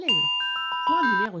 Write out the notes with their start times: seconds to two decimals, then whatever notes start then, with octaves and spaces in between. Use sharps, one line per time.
0.09 B5 F7
0.25 B5
0.40 G6
0.56 E6
0.72 B5
0.87 B5
1.03 G6